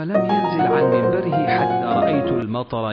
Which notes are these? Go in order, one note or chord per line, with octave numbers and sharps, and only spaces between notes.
A#2 F#3 D#5
G#5
A#5
A#2 F#3 F#5
A#4
C5
C5
A#2 F#3 C5
F5
A#2 F#3 F#5
G#5
F#5
F#2 F3 G#3 F5
D#5
C#5
F4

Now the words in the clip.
لم ينزل عن منبره حتى رأيت المطر